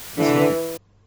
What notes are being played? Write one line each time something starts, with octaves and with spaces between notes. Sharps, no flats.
D3 E3